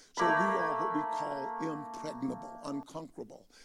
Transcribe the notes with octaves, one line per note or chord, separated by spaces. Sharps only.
A3 A#3 B5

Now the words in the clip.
So we are what we call impregnable, unconquerable,